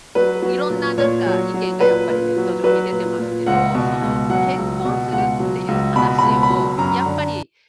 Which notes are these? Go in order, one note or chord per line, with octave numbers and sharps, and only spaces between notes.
F#3 B4
F#3
A#2
A#2 C#5
F#3
F#3
A#2 B4
A#2
F#3
F#3 B4
A#2
A#2
C#2 F#5
B2
C#2
F#3 F#5
C#2
B2
C#2 F#5
F#3
C#2
B2 B5
C#2 B5
B5
F#3
F#2 A#5
D3